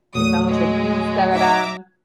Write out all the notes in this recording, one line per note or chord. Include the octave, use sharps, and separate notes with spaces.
E2 A#2 F#3 A3 D#6
G#3
D#4 E5 A#5 D6